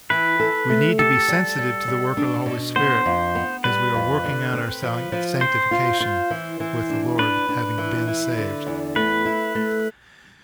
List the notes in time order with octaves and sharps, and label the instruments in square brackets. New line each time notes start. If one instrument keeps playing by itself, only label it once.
[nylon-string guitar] E3 [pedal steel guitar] B4
[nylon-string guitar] A4
A3
[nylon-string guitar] G4 [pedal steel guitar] A4
[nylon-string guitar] G3
G3
G3
D4
B2
[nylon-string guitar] B3 [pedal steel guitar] C5
[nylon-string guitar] F2
B3
[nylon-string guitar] G3 [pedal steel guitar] B4
[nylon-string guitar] F2
D3
C4
F3
F3
[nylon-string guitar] C4 [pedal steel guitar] C5
[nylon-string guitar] F4
F4
E3
E3
D4
[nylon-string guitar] D4 [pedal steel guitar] B4
[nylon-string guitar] D4
E3
E4
D3
E2
[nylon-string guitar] A3 [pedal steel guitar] B4
[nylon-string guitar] E4
A3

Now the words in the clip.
We need to be sensitive to the work of the Holy Spirit as we are working out our sanctification with the Lord, having been saved.